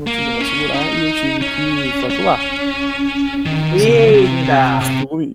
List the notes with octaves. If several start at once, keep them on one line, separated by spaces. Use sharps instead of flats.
A#3
C#4
D#4
C#4
C#4
D#3
C#3
C3
C3